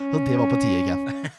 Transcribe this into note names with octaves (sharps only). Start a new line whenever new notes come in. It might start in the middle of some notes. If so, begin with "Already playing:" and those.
Already playing: C#4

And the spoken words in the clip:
og det var på tide, Ken.